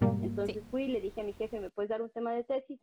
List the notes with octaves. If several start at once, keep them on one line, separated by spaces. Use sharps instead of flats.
F2 G#2 B2 G3 A#3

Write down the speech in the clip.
Entonces fui y le dije a mi jefe, ¿me puedes dar un tema de tesis?